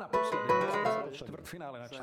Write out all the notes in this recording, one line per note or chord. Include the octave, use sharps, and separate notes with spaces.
A3 B4
G#3 B4
F#3 B4
G3
B4
G#3
A3 F5